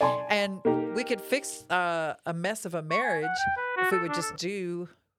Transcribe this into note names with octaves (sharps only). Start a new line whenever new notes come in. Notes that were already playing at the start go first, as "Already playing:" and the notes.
D5 G#5 A5 C6
A#3 D#4 G4 A#4
C#6
G#5
F#5
G5
B4
F#4
A4
D4
A4